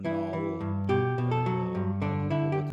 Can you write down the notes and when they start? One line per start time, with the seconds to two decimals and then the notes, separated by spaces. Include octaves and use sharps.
0.04 E3 E4
0.33 E3
0.60 G2
0.89 B2 G4
1.18 B2
1.31 A4
1.46 F#3
1.75 G2
2.02 D3 D4
2.30 D3 E4
2.52 G4